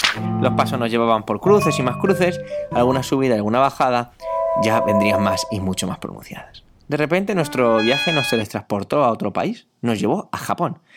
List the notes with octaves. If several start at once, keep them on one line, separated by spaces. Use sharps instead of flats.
A2 F3
A#2 D3 D#5 E5
G2 D3 G3 C#6 D#7
C5 G6
D5
F#1 D#2 E3 B5
C5 C#5 E5 B5
D4
G#5